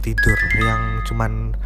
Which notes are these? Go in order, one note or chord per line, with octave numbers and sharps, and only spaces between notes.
G#6
B6
A6
C7
D#6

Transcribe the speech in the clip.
tidur yang cuman